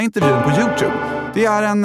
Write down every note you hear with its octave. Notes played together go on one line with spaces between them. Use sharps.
D#2 C3 B3 D4 G#4 A4 D5